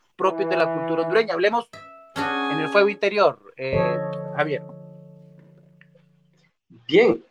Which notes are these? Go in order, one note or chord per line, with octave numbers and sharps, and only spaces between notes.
E3
E5
C#4 D4 F#4 G#4 G#5
D3 F3 A4 C#5 D#5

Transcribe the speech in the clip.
propios de la cultura hondureña. Hablemos en el fuego interior, eh, Javier. Bien,